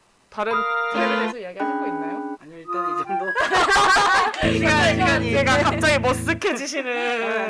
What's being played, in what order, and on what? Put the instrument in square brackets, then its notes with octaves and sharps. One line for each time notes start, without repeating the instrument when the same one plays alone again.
[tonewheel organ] A#4 F5 [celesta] B5 D#6 F6
[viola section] A3 F4 B4
[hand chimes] C#4 D4 G#4 G5 B5 F#6
[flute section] F4 D#6
F4 G5
B5 G#6
C#6
G5 B5
[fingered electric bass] E2 A2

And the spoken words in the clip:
다른 트랩에 대해서 이야기하실 거 있나요? 아니요 일단 이 정도 시간 시간이 제가 갑자기 머쓱해지시는 네.